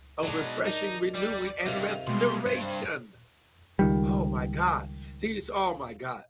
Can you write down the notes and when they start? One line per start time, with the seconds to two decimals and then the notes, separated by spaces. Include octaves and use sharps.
0.23 B2 F#3 G#3 D4 D#4
0.65 D#3 D4 D#4
1.15 G3 D5
1.66 G2 C3 D#3 G3 F4
2.08 B2 G3 G#3 C6
2.46 G2 C5
3.79 C#2 D#3 G3